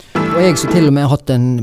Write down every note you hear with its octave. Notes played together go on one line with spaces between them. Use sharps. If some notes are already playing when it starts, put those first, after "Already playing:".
G2 E3 A3 E4 E6
E3 A3 E4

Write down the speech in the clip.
Og jeg som til og med har hatt en